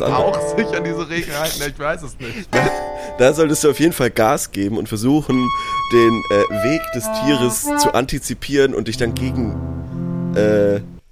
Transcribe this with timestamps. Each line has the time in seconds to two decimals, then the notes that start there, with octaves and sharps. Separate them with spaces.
0.06 D3 E3
2.53 C4 D4 F#4 G#4
5.31 C#6
6.50 E5
7.01 A3
7.65 D4
8.94 E2 C3
9.88 C3 F3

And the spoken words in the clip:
dann andere. auch sich an diese Regeln halten? Ich weiß es nicht. Na, da solltest du auf jeden Fall Gas geben und versuchen, den äh, Weg des Tieres zu antizipieren und dich dann gegen äh,